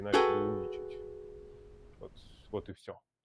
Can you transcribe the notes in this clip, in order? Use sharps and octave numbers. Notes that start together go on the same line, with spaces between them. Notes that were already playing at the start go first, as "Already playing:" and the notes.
F#4 G#4 A4 B4 G5